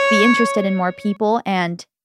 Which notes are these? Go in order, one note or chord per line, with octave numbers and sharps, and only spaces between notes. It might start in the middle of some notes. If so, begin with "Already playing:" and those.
Already playing: C#5